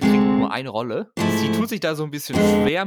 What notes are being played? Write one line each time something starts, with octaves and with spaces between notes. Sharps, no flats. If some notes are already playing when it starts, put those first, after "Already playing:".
D2 C3 G#3 C4
G#2 F3 A3 E4
F2 D3 G#3 B3